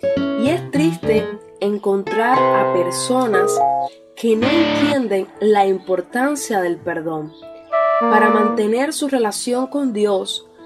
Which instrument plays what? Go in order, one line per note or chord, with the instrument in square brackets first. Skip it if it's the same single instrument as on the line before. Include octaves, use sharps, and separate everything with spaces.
[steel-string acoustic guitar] C#5
C#4
C3
E3
D2
G#3
[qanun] A4 G#5
[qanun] C3 B4 F#5 [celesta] C6
[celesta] G#4 A#4 D#6
F5 G#5
[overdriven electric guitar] A2 D4
[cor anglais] D5 [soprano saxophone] E5
[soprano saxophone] A#3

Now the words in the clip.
Y es triste encontrar a personas que no entienden la importancia del perdón para mantener su relación con Dios,